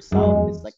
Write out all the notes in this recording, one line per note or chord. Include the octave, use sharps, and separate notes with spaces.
F#2 G#3
F#2
E2